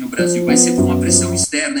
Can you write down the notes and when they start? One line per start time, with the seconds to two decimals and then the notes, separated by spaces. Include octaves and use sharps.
0.19 F3
0.48 B3
0.77 F#2
1.07 F3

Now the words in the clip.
no Brasil, vai ser por uma pressão externa.